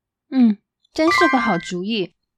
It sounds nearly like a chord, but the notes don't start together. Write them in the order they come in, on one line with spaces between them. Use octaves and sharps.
D6 B6 C7 C6 G6